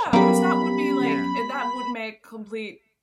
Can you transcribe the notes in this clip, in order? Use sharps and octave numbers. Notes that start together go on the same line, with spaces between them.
F#3 G3 A#3 B3 C#4 G4 B5